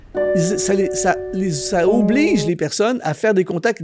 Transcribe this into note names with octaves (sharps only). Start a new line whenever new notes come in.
F#4 D5
G#3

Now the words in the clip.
ça, ça, ça, oblige les personnes à faire des contacts.